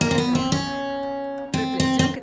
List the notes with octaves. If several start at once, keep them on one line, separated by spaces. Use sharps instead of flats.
A#3
C4
B3
C4
C#4
C4
C4
C4